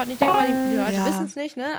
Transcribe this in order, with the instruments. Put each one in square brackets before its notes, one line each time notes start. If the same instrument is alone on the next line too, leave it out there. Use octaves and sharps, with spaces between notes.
[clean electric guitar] C#4
F#4
G#4
C4